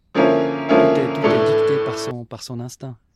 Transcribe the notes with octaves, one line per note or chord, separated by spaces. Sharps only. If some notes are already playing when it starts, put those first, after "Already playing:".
D3 F3 A#3 C#4 E4
D3 F3 A#3 C#4 E4
A2 E3 A3 D4